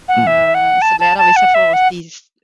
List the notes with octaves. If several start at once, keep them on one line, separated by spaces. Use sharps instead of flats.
F#5
E5
F#5
A5
A5
A5
F#5
E5
F#5